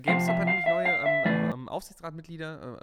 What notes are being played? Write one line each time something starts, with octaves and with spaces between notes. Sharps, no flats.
C3 F3 F5
E5
F5
E5
F5
E5
A2 E3 D5